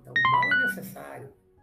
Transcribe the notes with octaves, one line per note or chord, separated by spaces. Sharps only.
A#6
C6
B5
B6
F#6